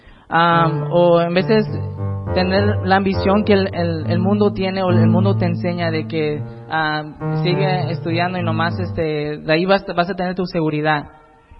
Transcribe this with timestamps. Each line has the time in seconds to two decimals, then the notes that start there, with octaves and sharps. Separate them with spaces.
0.51 D3
1.38 D3
1.67 G2
1.97 G2
2.27 F2
2.55 G2
3.14 F2
3.43 G2
3.72 G2
4.00 A2
4.88 A2
5.17 A2
5.76 A2
6.34 A#2
7.20 D#3
7.50 D3
7.79 A#2
8.09 A#2
8.38 A2
8.67 G2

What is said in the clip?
Am, o en veces tener la ambición que el, el- el mundo tiene o el mundo te enseña de que sigue estudiando y nomás este, de ahí vas, vas a tener tu seguridad.